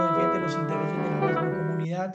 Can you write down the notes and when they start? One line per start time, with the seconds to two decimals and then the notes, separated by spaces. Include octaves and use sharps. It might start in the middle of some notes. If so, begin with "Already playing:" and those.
Already playing: E4
0.12 E2
0.39 D3
0.67 G3
0.94 D2
1.21 E3 G4
1.28 F#4
1.36 E4
1.43 F#4
1.48 G3